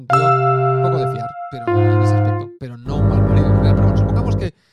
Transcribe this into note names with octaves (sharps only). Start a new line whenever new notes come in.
C3 F5 E6
G#2 F4
G#1 G2